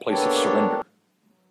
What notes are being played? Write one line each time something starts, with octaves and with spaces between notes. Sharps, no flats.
A#3 B3 D4 G4 A4 C#5